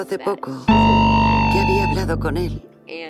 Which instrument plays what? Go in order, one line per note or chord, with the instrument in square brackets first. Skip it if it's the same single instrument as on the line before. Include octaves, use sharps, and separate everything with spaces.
[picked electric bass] G1 A3 [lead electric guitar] A5 A#5